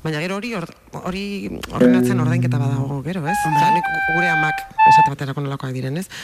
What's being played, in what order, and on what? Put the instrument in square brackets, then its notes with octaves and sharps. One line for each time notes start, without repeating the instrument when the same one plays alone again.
[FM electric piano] B2
[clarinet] G#5
A5
G5
A5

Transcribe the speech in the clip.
Baina gero hori hor- hori horren atzen ordainketa badago gero, ez? Hombre. Osea, nik gure amak esate baterako nolakoak diren, ez?